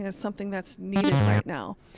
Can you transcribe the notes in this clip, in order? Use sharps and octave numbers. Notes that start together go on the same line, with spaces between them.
G3
D4
C#3
G#2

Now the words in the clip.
It's something that's needed right now.